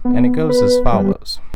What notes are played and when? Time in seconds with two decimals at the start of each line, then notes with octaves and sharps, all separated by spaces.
0.05 B3
0.49 B4
0.93 G3